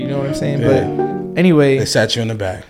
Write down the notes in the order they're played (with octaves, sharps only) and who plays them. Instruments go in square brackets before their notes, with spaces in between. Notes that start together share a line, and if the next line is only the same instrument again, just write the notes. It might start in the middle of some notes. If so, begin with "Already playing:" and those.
Already playing: [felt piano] A#1 D4 D5
A#2
D#4 D#5
A#1
D3 D#4 D#5
G5
F#4 F#5
A#3
G4 G5
F#3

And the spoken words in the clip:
You know what I'm saying? Yeah. But anyway, They sat you in the back.